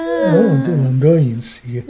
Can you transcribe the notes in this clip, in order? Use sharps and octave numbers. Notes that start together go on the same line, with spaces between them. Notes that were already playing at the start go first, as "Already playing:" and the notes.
B4
C#5
B4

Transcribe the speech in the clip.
de lamdro ins.